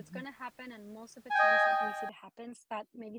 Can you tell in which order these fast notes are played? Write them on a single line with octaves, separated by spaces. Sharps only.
G#5 G5 D#5